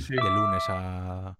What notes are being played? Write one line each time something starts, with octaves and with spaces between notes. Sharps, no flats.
E5 D6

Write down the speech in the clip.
sí. de lunes a...